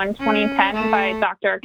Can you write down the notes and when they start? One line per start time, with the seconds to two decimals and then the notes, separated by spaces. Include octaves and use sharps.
0.19 C#4
0.73 A3